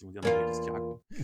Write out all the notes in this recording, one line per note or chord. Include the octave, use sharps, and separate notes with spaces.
E2 A#3 F4